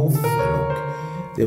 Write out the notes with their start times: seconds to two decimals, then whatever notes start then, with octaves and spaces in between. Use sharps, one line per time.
0.08 C3
0.15 A4
0.23 A#2 A#4
0.39 B2 C#5
0.54 C#3 C#5
0.69 D3 C5
0.85 D3
1.00 D#3
1.15 F3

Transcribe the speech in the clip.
offer och det